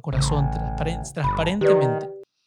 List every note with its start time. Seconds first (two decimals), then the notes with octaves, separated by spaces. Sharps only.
0.13 A1 C#3
1.24 G1 B5
1.61 D#3 G4 B4 D5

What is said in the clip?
corazón transparentemente